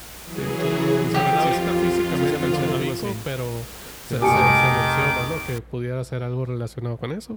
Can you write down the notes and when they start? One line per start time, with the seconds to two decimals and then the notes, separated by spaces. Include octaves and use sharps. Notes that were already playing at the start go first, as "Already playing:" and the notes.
0.23 E3 F#3 G#4
1.14 F2 F4 G4
4.22 F1 D#3 G4 G#5 A5 D6 C#7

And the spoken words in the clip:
Sí, entonces no, Sí la verdad sí- ahorita sí físicamente se no lo ubico, así. pero se, se- se menciona, ¿no? Que pudiera ser algo relacionado con eso.